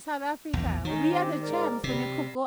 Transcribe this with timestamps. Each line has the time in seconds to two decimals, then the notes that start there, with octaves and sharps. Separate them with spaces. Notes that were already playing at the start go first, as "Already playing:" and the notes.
0.53 A#1 E2
0.85 D#3 C#4 D#4
1.10 C4 G4
1.42 G#2 A#4 D5
1.84 C3 G3